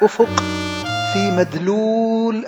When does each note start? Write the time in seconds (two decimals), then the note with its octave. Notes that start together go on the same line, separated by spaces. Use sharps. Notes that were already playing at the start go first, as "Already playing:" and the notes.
0.22 F#2 D4 D#4
0.84 A2 F5